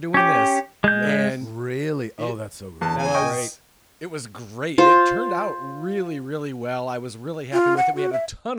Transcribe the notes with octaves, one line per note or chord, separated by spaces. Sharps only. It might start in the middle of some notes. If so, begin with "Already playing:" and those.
C#4 G4
G#3 G6
E2 A5
G#5
D#5 G5 C#6
F4 C5
F4
F#5
F#4
E5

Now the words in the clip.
doing this, Nice. and really? Oh, that's so great. That's was great. it was great. It turned out really, really well. I was really happy with it. We had a ton